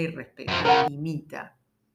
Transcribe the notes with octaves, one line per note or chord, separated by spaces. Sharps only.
F#2 F3
C#3 F4 A#4 F#5